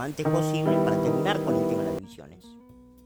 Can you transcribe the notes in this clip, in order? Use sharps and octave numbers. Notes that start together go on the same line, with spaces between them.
D#3
G3 B3 E4
D#3
G3 B3 E4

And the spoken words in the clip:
antes posible para terminar con el tema de las divisiones.